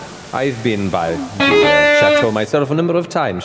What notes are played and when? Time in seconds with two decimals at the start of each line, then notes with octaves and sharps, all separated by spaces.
1.40 C#4
1.51 G#4
1.63 D4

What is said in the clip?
I've been by the uh, chateau myself a number of times.